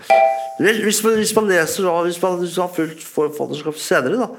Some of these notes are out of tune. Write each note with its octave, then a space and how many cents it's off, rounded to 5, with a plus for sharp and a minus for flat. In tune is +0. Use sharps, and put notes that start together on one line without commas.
E5 +0 G5 +0